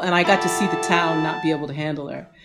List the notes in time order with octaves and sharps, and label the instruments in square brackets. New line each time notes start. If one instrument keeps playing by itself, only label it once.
[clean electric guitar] E4 F4 G4 [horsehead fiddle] A4 [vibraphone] F#5 [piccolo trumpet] A5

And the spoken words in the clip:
And I got to see the town not be able to handle her.